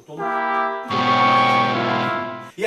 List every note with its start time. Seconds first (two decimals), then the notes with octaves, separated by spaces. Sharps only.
0.19 A#3 E4 G4
0.90 G#2 B2 C#4 G5 C#6
1.74 E4 F4